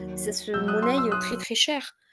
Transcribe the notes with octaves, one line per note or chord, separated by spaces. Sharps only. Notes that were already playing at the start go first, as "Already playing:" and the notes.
Already playing: D#2 D#3 F#3
B2 F#3 B3 E6 G6
D#6 F#6
C6 E6
C6 E6
D#6 F#6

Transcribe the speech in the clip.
ça se monnaie très, très cher.